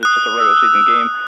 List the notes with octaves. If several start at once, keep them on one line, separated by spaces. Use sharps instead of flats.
D#6 F#6
E6